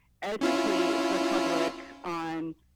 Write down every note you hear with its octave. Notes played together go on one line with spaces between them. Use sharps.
C#4 E4 F4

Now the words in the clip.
educate the public on